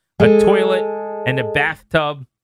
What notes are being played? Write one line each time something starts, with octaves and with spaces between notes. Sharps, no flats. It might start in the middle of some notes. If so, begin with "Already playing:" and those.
G#3 A4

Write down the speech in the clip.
a toilet and a bathtub